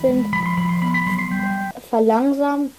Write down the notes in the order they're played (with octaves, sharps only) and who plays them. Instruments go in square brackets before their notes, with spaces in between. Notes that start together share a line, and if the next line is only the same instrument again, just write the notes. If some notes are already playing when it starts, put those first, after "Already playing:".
Already playing: [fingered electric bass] E3 [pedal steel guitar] B5
[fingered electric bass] G#3
[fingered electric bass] F3 [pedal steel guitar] B5
[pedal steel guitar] C6
[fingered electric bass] F3 [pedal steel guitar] B5
[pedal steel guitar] C6
[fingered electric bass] B3 [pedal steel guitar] B5
[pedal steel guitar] B5
[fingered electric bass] F#3 [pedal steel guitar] C6
[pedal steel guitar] C6
[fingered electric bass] G3 [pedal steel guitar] G5